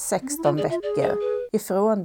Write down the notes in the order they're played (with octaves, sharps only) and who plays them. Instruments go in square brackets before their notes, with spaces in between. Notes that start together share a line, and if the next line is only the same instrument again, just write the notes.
[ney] C4
D4
E4
[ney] F4 [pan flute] D5
[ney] G#4 [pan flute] D5
[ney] F4 [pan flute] E5
[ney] G#4 [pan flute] D5
[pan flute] C5
B4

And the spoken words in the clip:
16 veckor ifrån